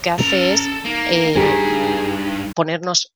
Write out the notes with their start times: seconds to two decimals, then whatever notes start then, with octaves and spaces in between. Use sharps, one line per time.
0.18 C#4 A4 A#5
0.85 A#3 D#4
1.35 G2 G4 G#4 A#4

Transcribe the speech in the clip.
que hace es eh, ponernos